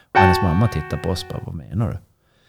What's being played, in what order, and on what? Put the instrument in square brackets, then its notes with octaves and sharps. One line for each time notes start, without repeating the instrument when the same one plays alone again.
[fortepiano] F#4 F#5 G5 A5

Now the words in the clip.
Och hennes mamma tittar på oss och bara, vad menar du?